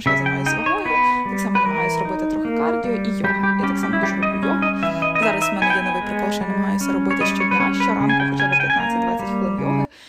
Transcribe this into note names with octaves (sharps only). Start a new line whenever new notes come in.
C#3 E5
G5
D#4 G5
C#5
B3 B4
G3
B4
E3 A#4
D#4
A#3
G3
G3 G4
G4
C#4 G4
G4
E4
G3 G4
D#5
C#4
D#5
E3 E5
D#5
D#5
D#4 E5
E5
B3 G#5
G5
G#5
G#3
G3
C#4
C#5
G3 D#5
C#5
B4
C#4 C#5
B4
C#3
G#5
G5
C#4 G#5
G#5
G5
G#5
A#3 A#5
G3
C#3